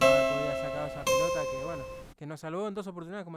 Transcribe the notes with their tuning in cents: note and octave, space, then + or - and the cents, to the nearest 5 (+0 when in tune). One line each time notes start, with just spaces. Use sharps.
C4 +35 C5 +40 E5 +0
C5 +0 C6 +20